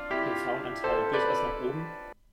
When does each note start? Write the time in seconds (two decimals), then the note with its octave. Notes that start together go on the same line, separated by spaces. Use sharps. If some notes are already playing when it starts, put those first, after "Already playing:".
Already playing: D4 F4
0.11 E4 G4
0.84 A4 C5
1.13 B4 D5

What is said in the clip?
den Frauenanteil durchaus nach oben